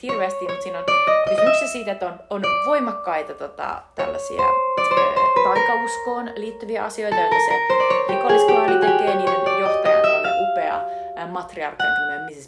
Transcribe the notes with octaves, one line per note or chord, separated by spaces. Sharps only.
C#5
C#5
D5
D#5
D#5
D#5
E5
D5
C#5
C5
D5
C5
C#5
C5
B4
A#4
A4
A#4
A#4
C5
D5
C#5
G4
G#4
G4
F#4
G#4
G4
C#5
C#5
D5
D#5
D#5
E5
F5
F#5